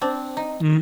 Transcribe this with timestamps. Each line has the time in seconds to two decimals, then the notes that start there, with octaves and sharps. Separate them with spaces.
0.01 C4 D4
0.37 D#4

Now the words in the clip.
Mm.